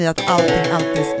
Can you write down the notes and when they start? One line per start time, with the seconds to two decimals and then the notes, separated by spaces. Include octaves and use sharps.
0.18 G3
0.28 F3
0.38 E3
0.43 D5
0.48 D3 C#5
0.64 E3
0.79 E3
0.96 D3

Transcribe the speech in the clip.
i att allting alltid är